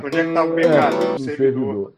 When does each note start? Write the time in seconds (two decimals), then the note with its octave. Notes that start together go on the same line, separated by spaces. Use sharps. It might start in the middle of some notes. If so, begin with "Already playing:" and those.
0.12 E3
0.63 B3
0.72 A3
0.82 G3
0.92 F#3
1.01 G3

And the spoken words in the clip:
Que... Onde é que estava o backup? É, no, no, servidor.